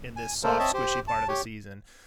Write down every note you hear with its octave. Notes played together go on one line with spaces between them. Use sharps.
G#5
A3 A#3 A4 A#4 C5
C4 C#5 D#5 E5 A5
G4 C5
A5
G4 C#5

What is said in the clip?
in this soft, squishy part of the season.